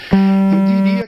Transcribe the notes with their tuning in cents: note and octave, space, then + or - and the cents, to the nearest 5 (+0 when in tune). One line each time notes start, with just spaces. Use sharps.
G3 -20